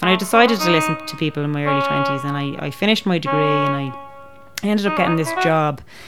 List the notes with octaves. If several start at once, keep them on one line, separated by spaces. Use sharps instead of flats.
G#3
A3
C#4
B3
C#4
D#4
C#4
C#4
D#4
C#4
D#4
E4
F#4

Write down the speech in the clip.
And I decided to listen to people in my early twenties, and I I finished my degree, and I I ended up getting this job